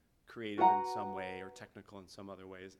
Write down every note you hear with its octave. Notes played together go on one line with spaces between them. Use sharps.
F#4 B4 F#5 A#5